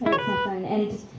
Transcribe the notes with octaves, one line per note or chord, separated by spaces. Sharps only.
E4
C#5
B4